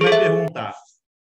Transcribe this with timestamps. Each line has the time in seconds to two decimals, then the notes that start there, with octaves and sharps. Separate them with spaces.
0.01 G#4
0.07 A4
0.12 E5